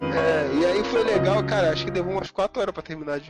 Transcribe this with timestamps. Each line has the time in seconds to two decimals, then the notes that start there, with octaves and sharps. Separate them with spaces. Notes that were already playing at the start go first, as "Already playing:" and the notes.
Already playing: F2 D#3 G#3 C#4 A#4 B4 F5
0.17 C#5
0.96 B4
1.05 C#5
1.14 C#2 C#3 F#3 D#5